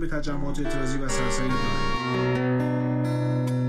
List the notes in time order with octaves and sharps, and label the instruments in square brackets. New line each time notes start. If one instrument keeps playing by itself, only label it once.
[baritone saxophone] F2
[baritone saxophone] E4 [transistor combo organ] F#4 G4 A4
[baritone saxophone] G3 [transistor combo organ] A#3 A#4 D5 [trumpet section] D4 C#5
[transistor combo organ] G#2 C#3 G3 [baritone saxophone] A#3 [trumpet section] F4 A#4 [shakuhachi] C#6
[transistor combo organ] B5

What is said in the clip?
به تجمعات اعتراضی و سرسری دارند.